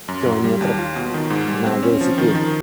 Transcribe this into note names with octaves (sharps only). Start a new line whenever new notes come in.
F#2
F#3
G3
D#2
F4
B2
D#3
G#2
G3
C4
C#4
F3
D#3
D#3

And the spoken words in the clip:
километров на велосипеде